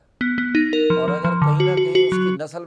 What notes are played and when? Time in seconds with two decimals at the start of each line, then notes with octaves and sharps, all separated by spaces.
0.21 B3
0.38 B3
0.55 D#4
0.73 A#4
0.90 F3
1.08 F3
1.25 F3
1.42 D3
1.60 F#4
1.77 F#4
1.95 F#4
2.12 F#3